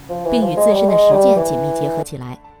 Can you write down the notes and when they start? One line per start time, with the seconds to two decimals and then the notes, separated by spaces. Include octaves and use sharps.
0.09 F3
0.25 E3
0.41 F3
0.57 G#3
0.73 G3
0.89 G#3
1.12 G3
1.36 E3